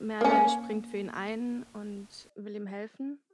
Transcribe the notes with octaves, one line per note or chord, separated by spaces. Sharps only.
A#3 C#4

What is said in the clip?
Mhm. Merle springt für ihn ein und will ihm helfen.